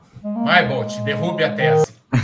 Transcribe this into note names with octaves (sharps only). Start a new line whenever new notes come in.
G#3
A#3
G#3
D#3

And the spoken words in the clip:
Vai, Bolt, derrube a tese.